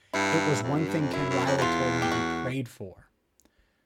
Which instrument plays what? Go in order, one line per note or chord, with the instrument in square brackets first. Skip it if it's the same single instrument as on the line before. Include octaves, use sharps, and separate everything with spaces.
[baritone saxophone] G2 [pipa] E4
[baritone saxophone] F2
F#2
G2
F2
[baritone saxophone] F#2 [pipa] E4
[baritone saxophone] F#2
F2
F2
[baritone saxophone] E2 [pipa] F4
[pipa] G4
F#4